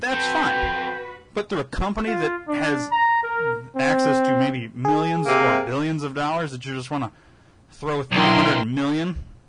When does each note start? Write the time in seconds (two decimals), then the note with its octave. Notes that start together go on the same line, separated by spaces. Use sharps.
0.12 C4 F#4 A4 B4 G6
2.07 F4
2.48 D4
2.91 A#5
3.23 A#4
3.76 C4
4.85 G#4
5.26 C3 A#3
8.12 B1 F#3 D4 E4 A#4 G5 C6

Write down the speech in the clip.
That's fine, but through a company that has access to maybe millions or billions of dollars that you just want to throw 300 million